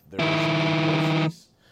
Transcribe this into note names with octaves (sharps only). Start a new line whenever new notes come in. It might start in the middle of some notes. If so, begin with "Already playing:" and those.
D#3 E4